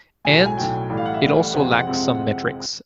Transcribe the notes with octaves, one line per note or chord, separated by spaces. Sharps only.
B1 A2 F#3 G#5
G#5
B1 A2 F#3 G5
A1 A2 E3 G3
F5
F#5
E5
A1 A2 E3 G3
F2 C3 F3 G#3 C4 F#5
F#5
F2 C3 F3 G#3 C4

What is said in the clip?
And it also lacks some metrics.